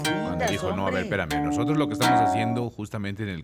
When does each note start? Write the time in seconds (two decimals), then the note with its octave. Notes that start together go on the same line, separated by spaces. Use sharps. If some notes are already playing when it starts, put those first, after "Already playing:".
0.05 D#3 G5
0.47 C#5
1.30 D3
2.02 F#3 C#4 D#4 E4 F#4